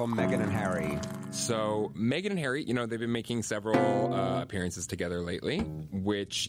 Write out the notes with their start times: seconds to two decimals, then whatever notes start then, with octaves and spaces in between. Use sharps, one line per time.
0.18 F#2 A2 C#3 G#3
3.74 C3 B3 F4
5.59 D#2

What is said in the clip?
on Meghan and Harry? So Meghan and Harry, you know, they've been making several uh, appearances together lately, which